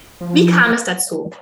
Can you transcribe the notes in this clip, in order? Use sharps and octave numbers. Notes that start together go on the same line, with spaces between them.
F3